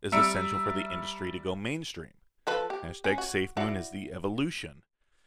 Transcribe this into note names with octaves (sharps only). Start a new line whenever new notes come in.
G3 E5 A#5 E6 C#7 D7
F3 A4 B4
G4
C#4
F#4
E4 F#4 D5